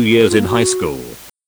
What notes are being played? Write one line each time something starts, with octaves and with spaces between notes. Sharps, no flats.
F4
A#4
F4
A#3
F#4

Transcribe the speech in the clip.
years in high school.